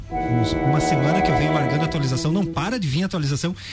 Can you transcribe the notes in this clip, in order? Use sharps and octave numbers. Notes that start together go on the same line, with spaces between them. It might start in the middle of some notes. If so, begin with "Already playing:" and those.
D#2 E3 E4 F#5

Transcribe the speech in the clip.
uns, uma semana que eu venho largando atualização, não para de vir atualização.